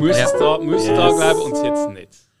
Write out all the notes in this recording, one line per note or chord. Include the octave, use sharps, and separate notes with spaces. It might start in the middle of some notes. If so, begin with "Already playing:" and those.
Already playing: D4
D5
C#5
B4
A4
E4
A4
G#4
G#4
G#4
A4
D4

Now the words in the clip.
muss Ja. es dran, muss es Yes. dran glauben und sie jetzt nicht.